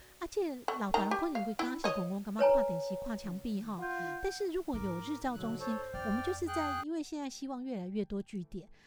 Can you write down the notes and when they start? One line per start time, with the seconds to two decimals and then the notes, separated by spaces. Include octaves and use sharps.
0.68 A3
0.94 D#3 A#5
1.11 G4
1.35 F5
1.59 E4
1.84 C#5 D#5
2.39 B4 C#5 G#5 A#5
3.79 F4 F#5 G6
4.73 G#2 D#4 A#4 D6
5.34 B2 D3 F#3 F#6
5.60 A4 C5 C#5
5.94 F2 D5 G5 F6
6.48 G#4 G5 F#6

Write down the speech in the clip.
而且老大人可能会刚开始公公干嘛跨电视、跨墙壁哈。但是如果有日照中心，我们就是在因为现在希望越来越多据点，